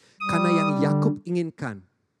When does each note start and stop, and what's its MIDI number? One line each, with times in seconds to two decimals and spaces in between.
0.20 1.17 55
0.20 0.69 87
0.79 1.09 50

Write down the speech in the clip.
Karena yang Yakub inginkan